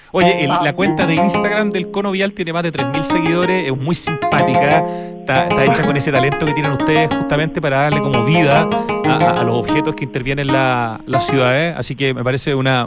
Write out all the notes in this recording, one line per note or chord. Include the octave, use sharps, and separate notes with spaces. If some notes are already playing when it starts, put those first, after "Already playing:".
F3
D#3
C#4
F3
G#3
C#4
C#4
D#4
G#4
A#4
G#4
F4
G#3
F3
F3
F3
F3
G#3
A#3
C#4
F4
G#4
A#4
C#4
D#4
A#3
C#4
G#3
G#3
F3
G#3 A#3
A#3
G#3
D#3
F3
G#3
D#4
D#4
F4
G#4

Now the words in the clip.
Oye, el- ah, la sí, cuenta de Instagram del Cono Vial tiene más de 3.000 seguidores, es muy simpática, está, está hecha con ese talento que tienen ustedes justamente para darle como vida a, a- a los objetos que intervienen la, las ciudades, así que me parece una